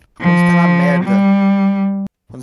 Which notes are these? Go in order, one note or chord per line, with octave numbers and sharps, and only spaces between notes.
F3
G3